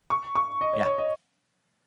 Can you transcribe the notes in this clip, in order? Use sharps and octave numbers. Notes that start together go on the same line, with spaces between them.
C#6
C#6
D#5
C#5
C#5
D#5